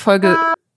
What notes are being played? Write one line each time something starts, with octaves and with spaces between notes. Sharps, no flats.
E4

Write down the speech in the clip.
folge